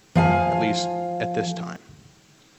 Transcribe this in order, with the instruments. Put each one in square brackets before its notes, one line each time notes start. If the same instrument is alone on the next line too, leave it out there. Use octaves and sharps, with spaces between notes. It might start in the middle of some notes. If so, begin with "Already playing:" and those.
[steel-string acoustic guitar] F3 F5 G#5